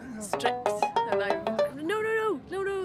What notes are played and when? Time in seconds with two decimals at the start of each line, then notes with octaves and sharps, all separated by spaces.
0.33 C#3
0.45 B3
0.66 G#3
0.82 G#5
0.96 A#4
1.12 G3
1.30 E4
1.47 A3
1.59 D5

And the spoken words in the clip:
strict, and I'm, no, no, no, no, no.